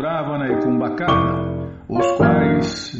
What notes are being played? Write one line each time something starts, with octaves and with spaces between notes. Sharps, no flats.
D#4 G4
F1 E4 C#6 D6 G7
F4 C#5
A1 F#2 A#3 F6 G#6